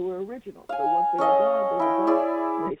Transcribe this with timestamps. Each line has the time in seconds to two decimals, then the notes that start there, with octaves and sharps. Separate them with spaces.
0.69 F5 G#5
1.18 C#4 A4 D#5 F5
1.80 E4 G5
2.07 E4 G#4 D5